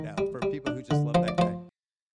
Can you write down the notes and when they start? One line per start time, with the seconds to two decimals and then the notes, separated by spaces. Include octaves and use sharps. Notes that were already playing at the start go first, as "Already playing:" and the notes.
Already playing: D#3
0.18 G3
0.42 G3
0.67 D4
0.91 D3
1.15 F3 C5
1.28 D5
1.38 F3 C5